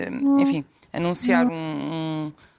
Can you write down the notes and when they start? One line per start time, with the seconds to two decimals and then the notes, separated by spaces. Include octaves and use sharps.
0.19 C#4
1.23 B3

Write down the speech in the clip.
enfim, anunciar um, um